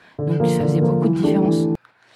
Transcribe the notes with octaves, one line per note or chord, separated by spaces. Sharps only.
D3
F3 A#3
D3
F3 A#3
E3
A3 D4 G4
E3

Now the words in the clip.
Donc ça faisait beaucoup de différence.